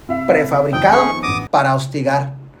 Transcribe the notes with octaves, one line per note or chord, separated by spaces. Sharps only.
C3 E4 E5 F5
F2 D#3 F3 G5 D#6
A3 B3 C#4 G#4 C#6
A1 B3 D4 D6 D#6 A#6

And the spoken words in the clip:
prefabricado para hostigar